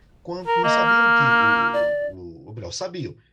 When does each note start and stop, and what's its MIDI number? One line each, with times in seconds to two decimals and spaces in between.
0.47 0.62 70
0.64 1.88 58
0.64 0.83 75
0.87 1.68 89
1.73 2.07 74